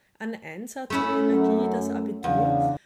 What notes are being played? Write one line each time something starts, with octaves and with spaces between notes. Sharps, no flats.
A3 C#4 E4
F#2
E2 C#3 D4 F5